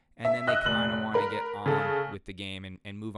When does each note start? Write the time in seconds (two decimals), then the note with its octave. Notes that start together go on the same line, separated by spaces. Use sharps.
0.25 E5
0.47 D#5 E6 F#6
0.65 F1 F#7
1.14 A#4 B5
1.66 C#3 A4